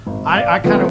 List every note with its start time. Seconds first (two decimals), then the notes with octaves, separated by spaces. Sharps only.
0.07 G#1
0.35 D5 F5
0.64 F3 G#3 A3 B3 C4